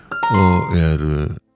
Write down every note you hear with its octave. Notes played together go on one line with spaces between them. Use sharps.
F6
A#5
C6